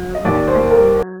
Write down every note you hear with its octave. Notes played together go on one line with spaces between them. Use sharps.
D#5
D#2 D5
C5
A#3
A#4